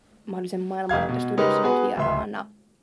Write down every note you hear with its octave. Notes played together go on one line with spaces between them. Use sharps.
F1 G4 F5 G#6
B2
C#3 G#3 D#4 G4 A#4 B4
B3 F#4 G#4 B4
D1 C#2 E5 C6